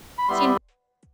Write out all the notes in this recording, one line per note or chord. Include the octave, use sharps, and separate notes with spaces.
B5
G3 B3 E4 C6